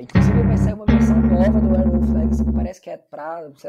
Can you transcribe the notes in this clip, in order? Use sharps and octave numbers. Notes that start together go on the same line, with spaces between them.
C2 G2 C#3 F#3
C#2 A3 A#3